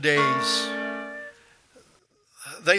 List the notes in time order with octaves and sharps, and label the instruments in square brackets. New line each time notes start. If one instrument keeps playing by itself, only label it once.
[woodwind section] A3 C#4 D5 [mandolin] A#4 C#6 F#6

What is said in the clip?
days, they